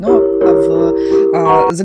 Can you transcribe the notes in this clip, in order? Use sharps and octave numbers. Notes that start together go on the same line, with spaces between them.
E4 G4 A#4 C#5
E4 G4 A#4 C#5
E4 G4 A#4
E4 G4 A#4
B4 F#5 A#5 C#6